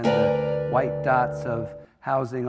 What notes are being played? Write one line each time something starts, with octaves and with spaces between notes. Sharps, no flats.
D2 A#4 B4 D5 A#5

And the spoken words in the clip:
and the white dots of housing